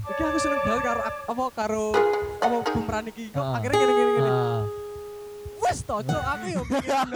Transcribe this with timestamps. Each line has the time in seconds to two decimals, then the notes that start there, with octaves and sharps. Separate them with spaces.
0.04 C#5 D5 A5 D6
1.94 F4 G#4 A#4 B4
2.13 G#3
2.42 D5 D#5 F#5
2.66 D#4 G#4 A#4
3.73 G#4
6.09 F#5